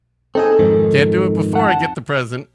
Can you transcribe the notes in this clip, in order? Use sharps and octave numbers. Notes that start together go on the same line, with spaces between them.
C4 D#4 G#4 A4
F2 G#2 D#3
F#5 A5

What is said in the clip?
Can't do it before I get the present.